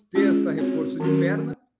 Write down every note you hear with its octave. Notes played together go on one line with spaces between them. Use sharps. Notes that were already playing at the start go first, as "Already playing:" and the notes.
G#3 C#4 F4 G#4
C4 F#4 C#5
D#3 F#3 C#4 F#4 A#4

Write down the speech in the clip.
Terça, reforço de perna.